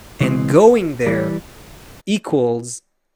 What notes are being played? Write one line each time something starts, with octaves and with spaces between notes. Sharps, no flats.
C#3 E3 G#3 C4
E3 G3